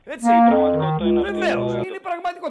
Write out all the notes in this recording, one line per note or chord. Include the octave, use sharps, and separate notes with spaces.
A#3
F2
D#3
C#2
C#2
B2